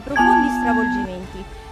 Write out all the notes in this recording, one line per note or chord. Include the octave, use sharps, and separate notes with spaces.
B3 G#5 A5 G#6